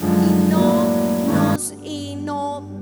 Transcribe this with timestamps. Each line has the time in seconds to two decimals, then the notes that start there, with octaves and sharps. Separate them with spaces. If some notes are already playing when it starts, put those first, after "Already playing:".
Already playing: F#2 D3 F3 G#3
0.54 A2 F#3 A#3 D4
1.26 G2 D#3 G#3 C#4 E4